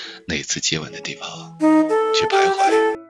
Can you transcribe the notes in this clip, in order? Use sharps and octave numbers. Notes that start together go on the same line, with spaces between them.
D#4
A4
G4
G5
A4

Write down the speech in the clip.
那次接吻的地方去徘徊，